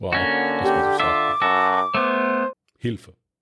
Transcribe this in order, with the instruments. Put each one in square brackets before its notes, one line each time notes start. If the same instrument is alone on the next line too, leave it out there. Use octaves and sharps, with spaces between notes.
[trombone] D3 [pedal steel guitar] A#3 C#4 F#4
[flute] G4
[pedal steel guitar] F4 E5 [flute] D6
[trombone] F#2 [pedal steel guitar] F#4 A4
[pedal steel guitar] A3 B3 [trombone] C5